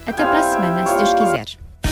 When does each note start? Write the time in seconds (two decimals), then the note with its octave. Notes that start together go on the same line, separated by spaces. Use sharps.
0.08 G5
0.17 G3 C4 E4 F5 G#5
0.52 E5 G5
0.86 G3 A#3 F4 C#5 F5
1.20 C#5 F5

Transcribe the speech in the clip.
Até para a semana, se Deus quiser.